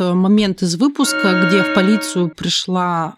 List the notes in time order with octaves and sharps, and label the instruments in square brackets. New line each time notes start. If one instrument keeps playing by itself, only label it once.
[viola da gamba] D#4 C#5 [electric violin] F6